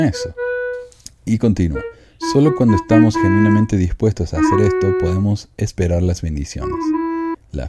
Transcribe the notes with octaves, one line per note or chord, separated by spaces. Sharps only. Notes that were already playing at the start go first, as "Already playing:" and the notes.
B4
B4
A#4
E4
F#4
E4
D#4
E4
D#4
E4
F#4
F#4
E4
D#4
E4